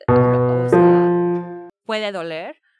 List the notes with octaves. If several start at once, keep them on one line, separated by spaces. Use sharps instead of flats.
B2
F3